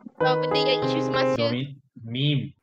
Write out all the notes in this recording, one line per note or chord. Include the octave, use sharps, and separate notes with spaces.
D#3 B4
D#3 G#4
C3 C4
C4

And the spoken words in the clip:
atau benda yang isu semasa Domin meme.